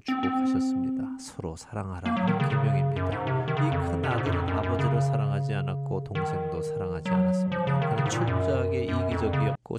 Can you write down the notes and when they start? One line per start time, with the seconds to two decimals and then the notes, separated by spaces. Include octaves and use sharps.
0.08 C4
0.23 C4
2.05 A#3
2.17 F#3
2.27 D#3
2.40 C#3
2.50 C#3
2.96 F#2
3.12 G#2
3.27 C3
3.48 D#3
3.57 C#3
3.72 F2
4.04 C3
4.11 A#2
4.18 G#2
4.26 F#2
4.32 F2
4.48 F#2
4.63 F#2
4.79 C#3
6.15 D#3
7.06 F#3
7.52 F3
7.67 C#3
7.82 D#3
7.98 C#3
8.06 G#2
8.12 A#2
8.27 F#2
8.88 F#2
9.11 F2
9.33 C#3